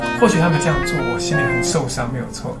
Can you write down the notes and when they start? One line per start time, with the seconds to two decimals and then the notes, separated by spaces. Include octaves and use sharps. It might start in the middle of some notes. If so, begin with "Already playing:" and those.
0.01 A#2 D#4
0.18 C#4
0.26 D#3
0.34 D#4
0.51 F3 D#4
0.67 F#4
0.83 G#4
0.99 A#4
1.33 C#5
1.49 C5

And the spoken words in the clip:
或许他们这样做，我心里很受伤，没有错。